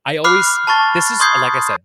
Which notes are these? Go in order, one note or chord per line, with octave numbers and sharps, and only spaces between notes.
B5 D6 F6 F#6 C7
A5 B5 C#6 A6
C6 C#6 D#6 G6 G#6 C7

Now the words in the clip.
I always this is like I said,